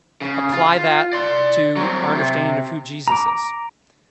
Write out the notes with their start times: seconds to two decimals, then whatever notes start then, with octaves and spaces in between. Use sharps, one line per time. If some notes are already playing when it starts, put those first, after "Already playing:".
0.21 C#3
0.53 F4
1.13 D5 C6
1.77 F#3 C4
2.15 C3
3.08 A#5 D6